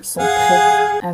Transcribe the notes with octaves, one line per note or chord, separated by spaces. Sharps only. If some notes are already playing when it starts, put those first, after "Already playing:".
G#4 F5 F#5 G#5